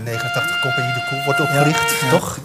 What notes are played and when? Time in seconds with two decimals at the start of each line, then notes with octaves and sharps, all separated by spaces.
0.14 F5
1.72 A#4